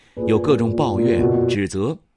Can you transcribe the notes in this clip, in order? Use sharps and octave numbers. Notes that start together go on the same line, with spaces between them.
A#2 G#4 B4
A#2
A#2
A#2
B2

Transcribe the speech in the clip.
有各种抱怨、指责，